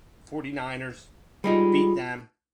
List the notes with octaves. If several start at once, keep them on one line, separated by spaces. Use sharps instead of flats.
G3 G#3 D#4 F4 B5